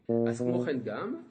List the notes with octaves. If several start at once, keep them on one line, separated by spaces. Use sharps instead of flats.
A#2
B2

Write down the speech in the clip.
אז כמו כן גם,